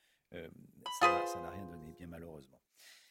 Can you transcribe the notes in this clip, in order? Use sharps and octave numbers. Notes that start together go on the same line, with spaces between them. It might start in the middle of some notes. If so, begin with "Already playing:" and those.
B5
F4 G#4 B4 C5